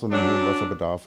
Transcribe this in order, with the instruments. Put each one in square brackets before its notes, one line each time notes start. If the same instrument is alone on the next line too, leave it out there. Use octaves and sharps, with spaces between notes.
[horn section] F#2 F#3 D4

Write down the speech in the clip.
so einen hohen Wasserbedarf